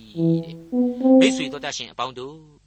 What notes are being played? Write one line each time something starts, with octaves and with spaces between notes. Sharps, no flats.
E3
B3
C4